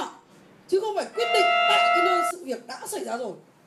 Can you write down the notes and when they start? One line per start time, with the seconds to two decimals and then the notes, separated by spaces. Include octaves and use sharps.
1.17 E5 F5